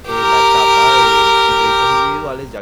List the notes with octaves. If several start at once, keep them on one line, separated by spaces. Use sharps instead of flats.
G4 A#4